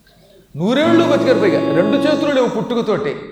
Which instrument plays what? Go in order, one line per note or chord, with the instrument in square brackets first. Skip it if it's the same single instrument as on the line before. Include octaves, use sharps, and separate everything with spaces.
[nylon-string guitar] A#2 E3 [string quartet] C#4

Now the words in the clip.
నూరేళ్ళు బతికారు పైగా. రెండు చేతులు లేవు పుట్టుకతోటి.